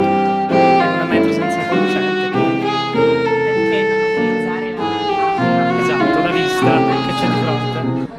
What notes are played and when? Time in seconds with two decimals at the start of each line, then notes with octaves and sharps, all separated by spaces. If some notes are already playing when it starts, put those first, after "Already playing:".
Already playing: G2 E3 G3 C4 E4 G4
0.50 A2 F3 G#3 C4 E4 G4
0.80 F4
1.11 G2 E3 A3 C#4 E4
1.41 F4
1.72 D#3 G3 B3 D4 F#4
2.33 C3 E3 G#3 B3 E4 G4
2.64 G#4
2.94 E2 C3 E3 A3 C#4 A#4
3.25 A4
3.55 A2 E3 G3
4.17 D3 F#3 A#3 D4
4.78 G#2 E3 G#3 G#4
5.09 G4
5.38 C3 F3 A#3 F4
5.70 F#4
6.00 D#3 G#3 C#4 E4 F4
6.31 F#4
6.61 C3 E3 A3 C#4 G4
6.91 G#4
7.22 B2 F#3 A#3 D4
7.83 C3 E3